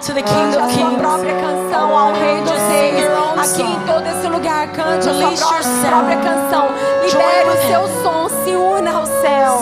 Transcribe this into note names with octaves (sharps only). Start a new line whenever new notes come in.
G#3
B3
F#3
G#3
G#3
F#3
F#3
F#3
F#3
B3
C#4
C#5
B4
C#5
D#5
C#5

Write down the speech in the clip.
to the King cante of a sua Kings. própria canção All ao Rei dos Reis. Aqui em song. todo esse lugar, cante a sua Release pró- your sound. própria canção. Libere o seu heaven. som, se una ao céu.